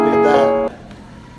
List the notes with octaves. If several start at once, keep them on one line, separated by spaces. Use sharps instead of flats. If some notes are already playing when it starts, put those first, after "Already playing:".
Already playing: A#3 E4 G#4
G#4
C#5